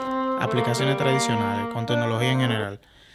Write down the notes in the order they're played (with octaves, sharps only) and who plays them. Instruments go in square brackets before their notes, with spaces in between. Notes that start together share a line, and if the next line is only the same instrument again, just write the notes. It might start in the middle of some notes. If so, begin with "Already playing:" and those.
Already playing: [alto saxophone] C4
A3
A#3
G3
A#3
D4
A#3
C4
A3